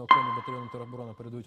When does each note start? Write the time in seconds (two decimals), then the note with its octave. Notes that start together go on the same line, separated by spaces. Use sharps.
0.11 C6